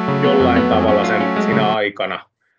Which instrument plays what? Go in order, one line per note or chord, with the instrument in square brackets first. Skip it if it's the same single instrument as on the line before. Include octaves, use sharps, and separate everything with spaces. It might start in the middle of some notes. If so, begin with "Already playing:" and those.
Already playing: [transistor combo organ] F#3 A3
[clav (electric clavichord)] C#3
B3
F2
B3
F2
[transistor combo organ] G#3
[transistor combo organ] F#3 A3 [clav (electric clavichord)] C#4
[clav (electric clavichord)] F4
C#4
G#3
C#3